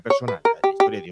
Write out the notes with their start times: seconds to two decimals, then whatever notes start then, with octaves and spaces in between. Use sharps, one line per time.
0.10 C#5
0.28 B4
0.45 A#4
0.64 G4
0.80 G4